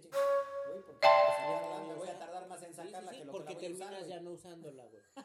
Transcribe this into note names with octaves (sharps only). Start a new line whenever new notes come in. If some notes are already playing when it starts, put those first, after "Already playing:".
C#5
D5 E5 G5 A5 C6